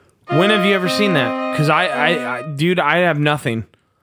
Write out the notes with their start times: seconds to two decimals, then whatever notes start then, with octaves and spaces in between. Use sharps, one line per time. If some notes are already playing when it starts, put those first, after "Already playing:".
0.29 F4 D#5
0.84 C4 D#5
1.39 D#5
1.94 B3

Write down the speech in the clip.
When have you ever seen that? Because I, I, I, dude, I have nothing.